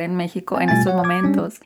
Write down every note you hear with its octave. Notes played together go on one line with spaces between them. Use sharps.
C4 G#5
B2 G3 A3 F4 G#5 A6
C#5 F#5
D6 G#6
G3 C#4 D4